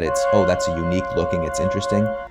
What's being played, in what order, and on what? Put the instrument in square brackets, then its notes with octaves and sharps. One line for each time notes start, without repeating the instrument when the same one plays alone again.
[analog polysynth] C#5 F5 C6 F#6